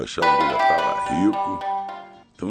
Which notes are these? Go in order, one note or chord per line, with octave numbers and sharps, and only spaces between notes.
G3 B4
F4
E4
G4
G3 B4
G3
G3
G3
F4